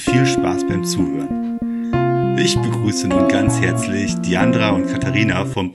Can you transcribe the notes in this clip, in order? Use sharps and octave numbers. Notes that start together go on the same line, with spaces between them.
C#4 F4
C#4
F3
C#4
A#3
A#3
C3 F4
G3
A#2
C4
C#4
C4 E4
A#2
A#3
F3
F3 C4
C#4
C3
C3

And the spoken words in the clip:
viel Spaß beim Zuhören. Ich begrüße nun ganz herzlich Diandra und Katharina vom